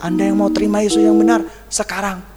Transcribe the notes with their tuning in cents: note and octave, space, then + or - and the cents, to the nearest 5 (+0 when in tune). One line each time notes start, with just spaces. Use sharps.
A#3 +40 D#4 +20
E4 +0 A#4 +45 F#5 -25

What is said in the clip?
Anda yang mau terima Yesus yang benar, sekarang